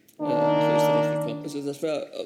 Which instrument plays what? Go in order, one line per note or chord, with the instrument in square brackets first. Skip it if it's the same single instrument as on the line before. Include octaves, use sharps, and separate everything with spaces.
[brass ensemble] D#3 A#3 D4